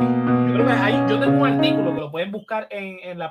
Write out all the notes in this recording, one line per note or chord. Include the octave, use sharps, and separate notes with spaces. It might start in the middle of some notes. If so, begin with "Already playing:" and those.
Already playing: B2 A#3
B2
C#4
C#4
C#3
D#4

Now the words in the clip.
Yo creo que hay, yo tengo un artículo que lo pueden buscar en, en la